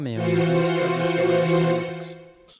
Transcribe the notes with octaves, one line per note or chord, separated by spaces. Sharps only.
E3 F4 F#4 C5 C#7